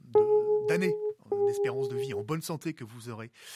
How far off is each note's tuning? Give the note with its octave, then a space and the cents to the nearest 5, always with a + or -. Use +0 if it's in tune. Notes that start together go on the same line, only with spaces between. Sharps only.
G#4 +30
G#4 -45